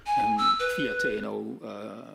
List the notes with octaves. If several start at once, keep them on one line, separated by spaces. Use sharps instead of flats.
G#5
E6
B4